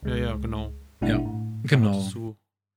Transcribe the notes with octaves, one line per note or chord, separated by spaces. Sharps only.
C#2 G#3
A1 B2 G#3 D4 E4 F#5
A2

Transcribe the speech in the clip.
Ja, ja, genau. Ja, genau. hattest